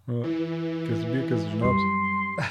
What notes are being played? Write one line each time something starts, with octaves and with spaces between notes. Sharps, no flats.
E3
F#2 G3 C6